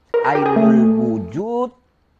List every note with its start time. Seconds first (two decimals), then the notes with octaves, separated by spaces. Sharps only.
0.14 A#4
0.24 A#4
0.35 G4
0.46 G#4
0.56 A3